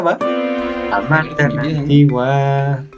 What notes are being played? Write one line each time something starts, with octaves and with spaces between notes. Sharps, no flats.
B3 C4 F4 D5